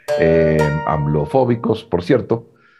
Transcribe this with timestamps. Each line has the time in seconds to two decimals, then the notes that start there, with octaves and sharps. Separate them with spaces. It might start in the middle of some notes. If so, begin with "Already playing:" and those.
0.08 D3
0.59 A#4 A#5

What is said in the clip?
eh, amblofóbicos, por cierto,